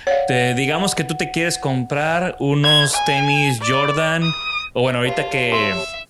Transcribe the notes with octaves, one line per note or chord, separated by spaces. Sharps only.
C#5 D5 F5 F#5
G#6
G#5
D5
D#6
F4 G4 C#5 A5
E5 C6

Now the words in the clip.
te, digamos que tú te quieres comprar unos tenis Jordan, o bueno, ahorita que...